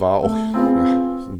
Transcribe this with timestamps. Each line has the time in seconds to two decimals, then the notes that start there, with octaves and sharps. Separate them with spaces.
0.23 A3
0.54 C4 F4 G#4 B4